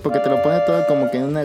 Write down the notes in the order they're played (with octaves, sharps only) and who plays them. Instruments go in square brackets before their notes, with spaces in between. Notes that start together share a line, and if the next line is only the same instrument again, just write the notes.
[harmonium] D5 F5